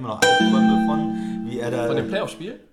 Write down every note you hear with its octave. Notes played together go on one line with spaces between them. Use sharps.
B4 G5
F#3 A3 E4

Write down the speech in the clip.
immer noch Albträume von, wie er da. Von dem Playoff-Spiel?